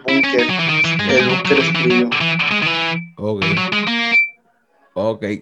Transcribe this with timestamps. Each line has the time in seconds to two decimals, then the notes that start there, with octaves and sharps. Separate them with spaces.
0.09 E4
0.24 C#4
0.39 D#4
0.49 F#3
0.59 E3
0.69 D#3
0.85 E3
1.00 G#3
1.10 A#3
1.20 G#3
1.30 F#3
1.45 F#3
1.60 E3
1.75 E3
1.91 F#3
2.21 E3
2.51 G#3
2.62 D#3
2.66 E3
3.42 E3
3.57 F#3
3.73 G#3
3.88 A#3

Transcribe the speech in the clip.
búnker, el el búnker búnker. estudio. Ok. Ok.